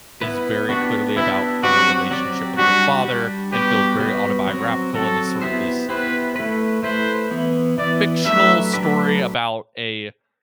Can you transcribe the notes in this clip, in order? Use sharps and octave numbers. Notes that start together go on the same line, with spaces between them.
B3 E4 B4
B3 D4 F#4 G4
B3 D4 E4 G4
F#3 C4 F#4 G4 D5
F#3 C4 G4 D5
G3 D4 F#4 G4
G3 D4 G4
G3 B3 F#4 G4 B4
G3 B3 F#4 B4
F#3 C4 F#4
F#3 C4 F#4 A4
B3 E4 G4 C5
B3 E4 G4 B4 C5
A3 E4 B4
A3 E4 B4 C5
E3 B3 E4
E3 B3 E4 D5
F#3 A3 D4 G4 B4 E5
F#3 A3 D4 G4 B4